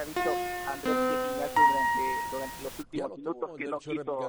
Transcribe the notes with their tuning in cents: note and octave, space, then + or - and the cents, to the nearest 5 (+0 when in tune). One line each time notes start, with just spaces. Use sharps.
F4 +35
C4 -40
A#5 +15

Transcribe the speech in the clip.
ha dicho Andrés Pieguiñac durante, durante los últimos lo minutos, tuvo, que no de quiso